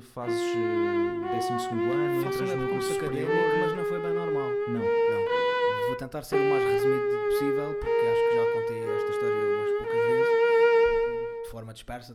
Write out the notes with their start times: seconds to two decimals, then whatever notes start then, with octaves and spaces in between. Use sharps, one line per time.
0.24 F4
1.24 F#4
1.76 F4
2.26 G4
3.27 A4
3.78 G#4
4.80 A#4
5.30 B4
6.32 G4
6.82 G#4
7.84 A#4
8.85 G#4
9.87 A#4